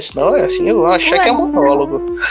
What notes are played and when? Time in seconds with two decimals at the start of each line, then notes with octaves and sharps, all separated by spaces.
0.20 G4
0.28 F#4
0.60 F4
0.69 E4
0.77 F4
0.92 E4
1.24 C#4
1.33 D4
1.53 D4
1.75 D#4
1.88 E4
1.96 F4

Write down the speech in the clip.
Senão é assim, eu vou achar Ué. que é monólogo.